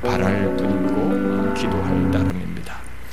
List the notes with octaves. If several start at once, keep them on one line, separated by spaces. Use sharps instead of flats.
B2 B3
F#3 A3
C#4
F#3 B3
B2 D4
G3 D4
G3
B3
G3
A3
G2
F#2 A3
C#3
B3
F#2